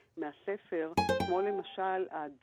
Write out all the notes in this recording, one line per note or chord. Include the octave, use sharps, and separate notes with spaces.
G#5
C5
G5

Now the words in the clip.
מהספר, כמו למשל